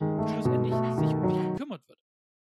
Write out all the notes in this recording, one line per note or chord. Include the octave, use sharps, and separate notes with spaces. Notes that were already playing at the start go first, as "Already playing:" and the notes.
Already playing: D#3 G#3
A3
B2
A3
D#3
F#3